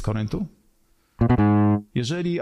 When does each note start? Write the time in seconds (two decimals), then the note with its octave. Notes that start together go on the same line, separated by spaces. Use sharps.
1.21 A#2
1.30 B2
1.38 G#2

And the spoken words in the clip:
Koryntu? Jeżeli